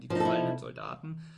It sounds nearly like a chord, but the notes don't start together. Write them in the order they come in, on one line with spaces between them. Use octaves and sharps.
F3 D#4 A4 E4